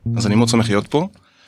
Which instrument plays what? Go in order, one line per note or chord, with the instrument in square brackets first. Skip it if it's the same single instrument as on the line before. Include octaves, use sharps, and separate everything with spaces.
[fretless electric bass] A#2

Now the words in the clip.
אז אני מאוד שמח להיות פה,